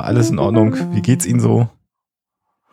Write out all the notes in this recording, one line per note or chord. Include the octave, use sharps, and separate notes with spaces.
D4
E4
F4
E4
C4
F3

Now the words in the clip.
alles in Ordnung, wie geht's Ihnen so?